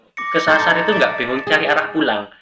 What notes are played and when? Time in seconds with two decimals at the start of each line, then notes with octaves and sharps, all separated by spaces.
0.17 D6 A#6 C#7
0.47 D#4 A4 C5 A6
0.92 D5 E5 E7
1.47 G#4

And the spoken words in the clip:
kesasar itu nggak bingung cari arah pulang.